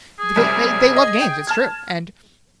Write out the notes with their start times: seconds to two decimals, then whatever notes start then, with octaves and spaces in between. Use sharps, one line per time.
0.19 G#4
0.36 F#2 C3 G3
0.96 D#5
1.21 G5
1.47 A5 F6 G#6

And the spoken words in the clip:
because they they love games. It's true, and